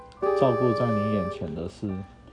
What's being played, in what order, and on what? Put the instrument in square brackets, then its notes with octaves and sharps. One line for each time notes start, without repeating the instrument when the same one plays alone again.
[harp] G4 G#4 [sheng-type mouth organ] D5